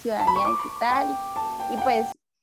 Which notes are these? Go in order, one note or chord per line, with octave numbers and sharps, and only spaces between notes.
A5
B5
C#6
D6
G5
A5
G5
G5
F#5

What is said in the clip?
ciudadanía digital y pues